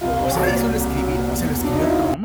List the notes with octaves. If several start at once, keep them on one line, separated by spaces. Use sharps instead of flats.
C2 F4
C2
F#3
A#2
C2
C2
F#3
A#2
E2
E2
F#3 D4
B2 D#4
E4
F4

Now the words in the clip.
O sea, eso lo escribió, o sea, lo escribió Tom.